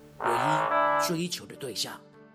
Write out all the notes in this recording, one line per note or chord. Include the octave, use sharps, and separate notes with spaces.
A1
E3 D4 E4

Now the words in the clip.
唯一追求的对象。